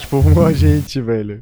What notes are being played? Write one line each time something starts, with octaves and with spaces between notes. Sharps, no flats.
F2
C3 G3 C4
F2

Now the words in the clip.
tipo, uma gente, velho.